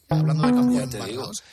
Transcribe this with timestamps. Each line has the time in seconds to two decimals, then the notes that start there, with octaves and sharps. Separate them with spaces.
0.11 D#3
0.43 B3